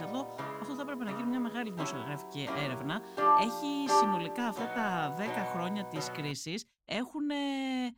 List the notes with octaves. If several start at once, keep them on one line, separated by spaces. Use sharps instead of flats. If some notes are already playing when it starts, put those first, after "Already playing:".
Already playing: A#2 G3 B3 D#4
C#3 E3 G#3
C#3 E3 G#3
F#3 A#3 C#4 E4 G4
F#3 A#3 C#4 E4 G4
F3 A3 D4 G4
F3 A3 D4 G4
B2 F#3 B3 D#4
B2 F#3 B3 D#4
B2 F#3 B3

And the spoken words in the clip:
Εδώ αυτό θα πρέπει να γίνει μια μεγάλη δημοσιογραφική έρευνα. Έχει συνολικά αυτά τα 10 χρόνια της κρίσης έχουν